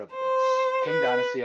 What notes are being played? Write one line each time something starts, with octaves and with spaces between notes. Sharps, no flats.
C5
B4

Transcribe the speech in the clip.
of this. Kang Dynasty,